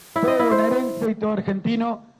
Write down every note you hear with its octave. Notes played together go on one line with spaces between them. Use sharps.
E4
D#5
E4
C5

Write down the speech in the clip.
todo bonaerense y todo argentino